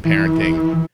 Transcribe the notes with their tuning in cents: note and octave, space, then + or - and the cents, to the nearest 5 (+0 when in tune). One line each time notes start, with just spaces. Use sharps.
E3 -35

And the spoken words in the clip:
parenting